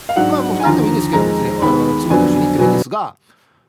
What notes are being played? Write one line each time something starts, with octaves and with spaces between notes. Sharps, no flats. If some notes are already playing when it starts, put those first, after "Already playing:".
F5
G#2 F#3 D4 F#5
G#5
D#2 D3 F3 A#5
F2 D#3 G#3 A#5
D#2 D#3 G#3 B3 B5
F2 D3 F#3 B3 D4 G#5
B2 F#3 B3 D4 G#5